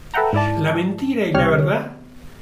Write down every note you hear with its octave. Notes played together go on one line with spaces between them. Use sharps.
A4 B4 E5 F#5 G5 A#5
G#2 E4 D5 A5
C#2 C3 G3 G4 C#5 F6